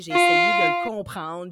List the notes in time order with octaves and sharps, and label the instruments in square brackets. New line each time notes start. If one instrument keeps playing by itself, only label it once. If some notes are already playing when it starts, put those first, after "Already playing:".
[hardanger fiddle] F4